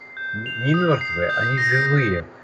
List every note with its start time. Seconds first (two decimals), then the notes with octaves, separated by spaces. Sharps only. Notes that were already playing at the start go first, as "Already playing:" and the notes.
Already playing: C7
0.17 G6
0.46 F7
0.74 D#6
1.01 C7
1.29 G6
1.58 A#6
1.86 G6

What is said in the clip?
не мертвые, они живые.